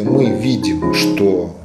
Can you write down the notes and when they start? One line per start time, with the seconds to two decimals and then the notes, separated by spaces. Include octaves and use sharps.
0.05 C#3 G3 A#3 D#4 F4 C5
0.25 C#4
0.43 D#4
0.63 D#4
0.82 C#3 F3 G#3 F4
1.02 D#4